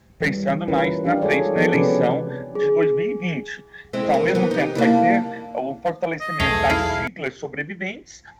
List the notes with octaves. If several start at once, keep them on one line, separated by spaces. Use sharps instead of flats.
E3 G3
G3 C#4 E4 F4 A#4 B4
D4 E4 G4 F5
G#3 F#4 G#4 A4 C#5 D5
F3 B3 F#4 A4
C3 E3 C#4 G4 B4 D5
G#4
G#3 C4 E4
A#4
E3 B3
D#4 G4
A#3 D4 E4
D#5
B1 E2 A3 G#4 A4 F5 G5
E4 G#4 F5